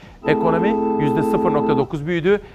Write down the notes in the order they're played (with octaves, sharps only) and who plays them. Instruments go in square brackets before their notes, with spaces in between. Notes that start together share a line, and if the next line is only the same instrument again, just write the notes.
[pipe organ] A3 C4 E4 G#4 A4 A5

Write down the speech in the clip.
Ekonomi %0.9 büyüdü.